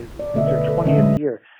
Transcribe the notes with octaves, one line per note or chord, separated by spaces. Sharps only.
D5
B2 D3 A3 D#5 E5
B4
A4
A#2 D3 A3 C#4 D#5 E5
F#3 G#3